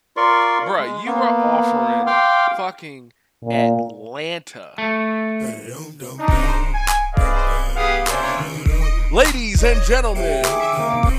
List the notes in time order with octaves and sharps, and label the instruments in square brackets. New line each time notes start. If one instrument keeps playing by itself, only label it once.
[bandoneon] F4 A#4 D5 C6 C#6
G#3
A#3 B3
F5 G5 C6 D6 F6
[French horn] A#2
[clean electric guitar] A3
[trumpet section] D4 D#4
G#5
G#4 B4 D5 D#5 F5
B3 G4 G#4 F5 F#5 D#6
A#3 D4 C5 D5 E5 G#5
[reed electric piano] C#5
[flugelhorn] G4 [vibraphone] E5 G5
[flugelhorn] G#4 [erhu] D6
[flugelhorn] A#3 [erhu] D6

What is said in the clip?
bruh you are offering fucking atlanta Ladies and gentlemen,